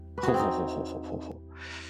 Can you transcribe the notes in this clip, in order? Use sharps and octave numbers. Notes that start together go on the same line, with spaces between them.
B4
F#4
G#4
C4
D#4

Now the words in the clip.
ほうほうほうほうほうほ